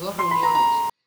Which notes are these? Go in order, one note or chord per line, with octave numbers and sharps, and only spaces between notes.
C6
B5
A#5
A#5